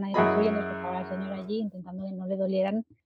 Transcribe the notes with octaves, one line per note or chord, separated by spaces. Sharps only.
F#2 E4 F#4 G#4 D#5 B5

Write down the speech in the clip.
nadie construyendo, es que estaba la señora allí intentando que no le dolieran